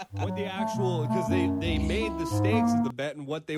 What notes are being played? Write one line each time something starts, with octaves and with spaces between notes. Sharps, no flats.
G2
F#3
A3
B2
A3
F#2
C#2
E4
G#2
A#3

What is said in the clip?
what the actual because they they made the stakes of the bet and what they